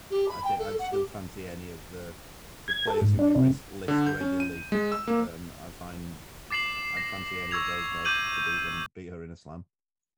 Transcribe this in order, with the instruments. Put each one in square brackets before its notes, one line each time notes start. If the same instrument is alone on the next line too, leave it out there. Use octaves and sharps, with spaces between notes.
[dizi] G4
B5
G5
A4
F#5
G4
[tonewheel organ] G#6
A4
G#2
D4
C3
[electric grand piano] D3
G6
C#4
D#7
G#3
E6
A#3
[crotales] D6 A6 C7 E7 F#7
A#6
C#6 E6 G#6 F7
D6 G6 D#7 F#7